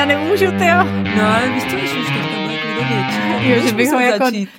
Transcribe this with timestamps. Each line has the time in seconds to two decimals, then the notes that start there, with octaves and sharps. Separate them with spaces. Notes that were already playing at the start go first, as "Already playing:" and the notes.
Already playing: G2
1.05 G2
1.25 A#2
1.34 G#2
1.62 C3
1.77 C#3
1.92 D#3
2.06 C#3
2.16 F3
2.21 D#3
2.50 D#3
2.79 C3
3.08 G#2
3.36 A#2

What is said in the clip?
a nemůžu, ty jo. No ale víš co, až už teďka bude kvido větší, tak Jo, že bych, ho jako, začít.